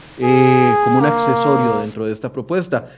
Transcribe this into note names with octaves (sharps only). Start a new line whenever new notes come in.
G#4
A#3